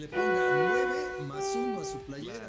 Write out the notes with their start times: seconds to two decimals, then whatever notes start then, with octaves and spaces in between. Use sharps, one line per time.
0.13 F#4 B4
1.35 G4